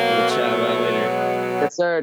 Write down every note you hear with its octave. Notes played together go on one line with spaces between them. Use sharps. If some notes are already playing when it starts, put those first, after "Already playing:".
Already playing: B2 F#3 A#3
A3
G#3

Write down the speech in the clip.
We'll chat about it later. yes, sir.